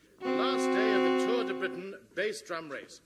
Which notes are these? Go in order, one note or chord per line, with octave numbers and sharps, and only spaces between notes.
C4 F#4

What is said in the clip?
The last day of the Tour de Britain bass drum race.